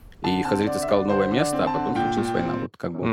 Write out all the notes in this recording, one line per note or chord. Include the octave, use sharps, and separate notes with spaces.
D3 A5
C4 A5
D3 D5
E5
D3 D5
D3 C5
D3
D5
C4
A5
D3
A#2 G5
A#2
G5
C4